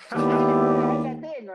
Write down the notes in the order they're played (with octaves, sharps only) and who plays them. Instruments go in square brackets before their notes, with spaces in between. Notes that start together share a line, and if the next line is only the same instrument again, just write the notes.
[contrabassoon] D#2 [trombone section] G#3 B3 G4 [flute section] E4 D5 D6